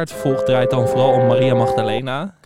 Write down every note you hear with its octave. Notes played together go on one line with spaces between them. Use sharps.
G#3 C5 E5
D5
C3 C5
C4 E4 A#4 F#5
C4
G3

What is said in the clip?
Het vervolg draait dan vooral om Maria Magdalena.